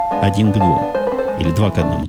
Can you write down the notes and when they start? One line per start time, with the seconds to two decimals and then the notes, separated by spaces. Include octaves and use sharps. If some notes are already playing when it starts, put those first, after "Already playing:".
Already playing: F5 A5
0.11 G#3 B3 D4
0.28 G#3
0.44 B3 D4
0.60 G#3 F5 A5
0.78 B3 D4
0.95 G#3 C5
1.07 C4 B4
1.18 A4 C5
1.28 G#3
1.45 C4
1.62 E3
1.78 A3 D4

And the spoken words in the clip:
один к двум. Или два к одному.